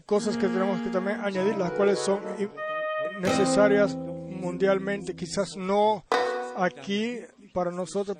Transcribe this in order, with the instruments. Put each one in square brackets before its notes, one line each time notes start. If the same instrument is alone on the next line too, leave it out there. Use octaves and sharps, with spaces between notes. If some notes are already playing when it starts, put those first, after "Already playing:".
[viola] A#3 G#4
[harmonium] G2 C#3 D#4 E4
D3 E3 F#4 A#4 B4
F#4 G#4 A4 B4 C#5 D#5
F#3 D4 D#4
G3 G#3 A#3 F#4 A4
[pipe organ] D#5
[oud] E2 C4 D#5
[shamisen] B3 F#4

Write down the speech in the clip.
cosas que tenemos que también añadir, las cuales son necesarias mundialmente, quizás no aquí para nosotros,